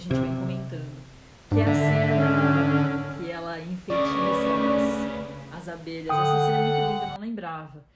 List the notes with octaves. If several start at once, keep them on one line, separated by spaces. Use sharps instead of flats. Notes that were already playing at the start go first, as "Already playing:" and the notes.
C3
G#2 D4
D3 E5
C#4
D2 C#3 C#4 A#4 B4 D5 C#6
D3 F#5 G5 D#6